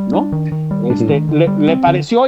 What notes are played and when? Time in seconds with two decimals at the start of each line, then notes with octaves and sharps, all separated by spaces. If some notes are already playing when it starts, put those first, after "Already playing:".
Already playing: G3
0.13 D4
0.32 D#3
0.52 D#3
0.71 G3
0.90 D4
1.09 D#3
1.29 D3
1.47 G3
1.68 C4
1.87 D3